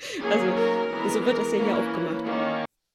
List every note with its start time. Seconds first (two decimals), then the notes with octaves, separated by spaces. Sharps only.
0.21 D#3 F#3 A#3 C#4 G#4
0.56 A#4
0.89 E3 G#3 B3
1.23 A#4
1.57 E3 A#3 C#4
2.24 D#3 A#3 C#4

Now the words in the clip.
Also, so wird das ja hier auch gemacht.